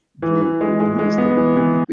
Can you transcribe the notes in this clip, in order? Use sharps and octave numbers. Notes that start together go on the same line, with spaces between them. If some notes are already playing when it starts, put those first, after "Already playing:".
E3
E3
G#3
G#3
G#3
B3
E3
E3